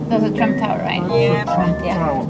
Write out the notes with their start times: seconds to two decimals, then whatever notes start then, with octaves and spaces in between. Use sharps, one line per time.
0.10 G#3 A3 B3 D#4 G#4
0.37 G3 B3 C4 C#5 A#6 B6
0.75 F3 E5
1.09 C3 A#4 E5 G#5 C6
1.47 D#5 F5 G5 G#5 B5 E6
1.60 D2 F#3 D#5 C6 D6 A6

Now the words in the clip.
Trump Tower, right? Yeah. Trump Tower.